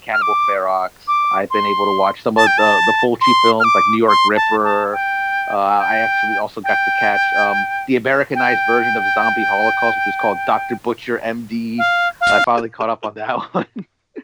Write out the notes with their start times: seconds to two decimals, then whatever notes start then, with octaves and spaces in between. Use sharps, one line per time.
0.13 F6
0.22 D6
1.08 D6
1.51 C6
2.37 A5
2.47 G5
2.58 A5
3.21 C6
3.60 F6
3.64 D6
4.08 C6
4.36 A5
4.64 A5
4.93 G5
5.78 G5
6.64 G5
8.35 G5
11.78 F5
12.21 F5